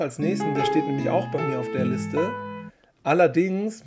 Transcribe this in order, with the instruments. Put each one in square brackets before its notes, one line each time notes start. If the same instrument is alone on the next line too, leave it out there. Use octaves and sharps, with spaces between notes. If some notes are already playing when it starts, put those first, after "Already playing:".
[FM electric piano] C#3 G#3 C#4 E4
[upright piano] G#4
A4
G#4
[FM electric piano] B2 A3 E4
[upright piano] A4
[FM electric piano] G#2 E3 G#3
[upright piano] B4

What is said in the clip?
als nächsten. Der steht nämlich auch bei mir auf der Liste. Allerdings